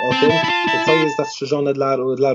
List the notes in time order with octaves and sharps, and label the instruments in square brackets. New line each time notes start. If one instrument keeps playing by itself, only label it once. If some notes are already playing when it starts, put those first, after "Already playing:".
Already playing: [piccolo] A5
[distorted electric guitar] C4
E4
E4
F4
E4
F4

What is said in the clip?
o tym, co jest zastrzeżone dla, dla